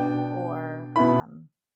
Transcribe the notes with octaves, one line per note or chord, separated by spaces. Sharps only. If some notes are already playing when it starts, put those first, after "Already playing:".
Already playing: B2 B3 D4 G5
B2 B3 E4 B5